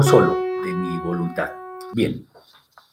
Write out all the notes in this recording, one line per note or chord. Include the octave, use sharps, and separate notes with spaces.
F#4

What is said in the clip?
solo, de mi voluntad. Bien.